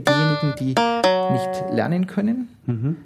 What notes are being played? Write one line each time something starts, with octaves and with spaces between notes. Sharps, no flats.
D4
A#3
F#3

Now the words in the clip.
diejenigen, die nicht lernen können, mhm.